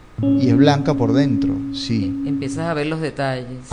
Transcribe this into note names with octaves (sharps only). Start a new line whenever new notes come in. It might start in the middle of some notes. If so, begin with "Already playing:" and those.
A2 C#4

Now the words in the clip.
Y es blanca por dentro. Sí. Empiezas a ver los detalles.